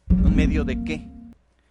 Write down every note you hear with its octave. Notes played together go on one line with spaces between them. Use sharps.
F#3
G3
A3
C4
A#3